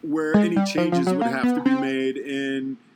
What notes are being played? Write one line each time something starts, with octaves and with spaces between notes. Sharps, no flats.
G#3
G3
F3
F3
F#3
A#3
B3
C4